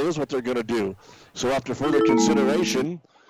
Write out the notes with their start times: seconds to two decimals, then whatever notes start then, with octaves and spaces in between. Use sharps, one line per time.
1.85 E4
1.93 A4
2.01 E4
2.09 A#3
2.18 G#3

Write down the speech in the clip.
is what they're going to do. So after further consideration,